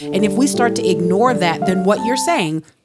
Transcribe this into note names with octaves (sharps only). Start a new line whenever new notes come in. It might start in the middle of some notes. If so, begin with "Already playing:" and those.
Already playing: D3
G3
A2 G4
A4
G3
A4
D3 D5
G3 F5
C4 A5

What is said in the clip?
And if we start to ignore that, then what you're saying